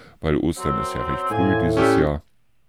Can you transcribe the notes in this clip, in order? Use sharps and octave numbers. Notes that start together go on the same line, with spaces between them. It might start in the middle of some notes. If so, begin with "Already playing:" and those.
F#2 F#3 C4
A2 A#3 C4 G#5
G3 A3 C#4 G4